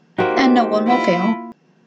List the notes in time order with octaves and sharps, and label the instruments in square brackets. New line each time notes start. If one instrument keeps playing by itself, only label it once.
[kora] A#3 F#4 [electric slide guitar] D#4 G4 C5
[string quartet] E4 F4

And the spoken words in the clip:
And no one will fail